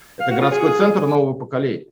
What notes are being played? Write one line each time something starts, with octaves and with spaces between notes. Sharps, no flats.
F5
F#4
F4
G#4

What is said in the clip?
Это городской центр нового поколения.